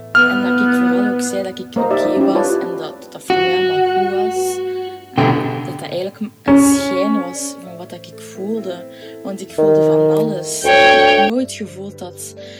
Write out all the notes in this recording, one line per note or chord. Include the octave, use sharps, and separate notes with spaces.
B3 F6
A#3 C5 D#5 A#5
D#4 G4 D5 E5
D#4
C#4 E4 G4
F4 B4 C#5 A5
F#4
B2 D3 G5
C#4
D#3
D2 C#5 G5